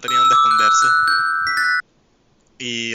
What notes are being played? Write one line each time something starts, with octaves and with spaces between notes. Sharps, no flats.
E6
E6
D6
F#6
E6
F#6
G6
B6
F#6 A6